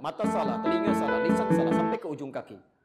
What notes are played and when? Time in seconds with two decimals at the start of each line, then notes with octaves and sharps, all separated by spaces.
0.24 A3
0.46 A3
0.66 E4
0.87 A3
1.08 B4
1.29 A3
1.50 E3
1.71 A3